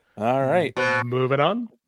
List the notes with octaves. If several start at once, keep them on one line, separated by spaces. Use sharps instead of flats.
B2 C5 F#6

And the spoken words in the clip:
all right. Moving on.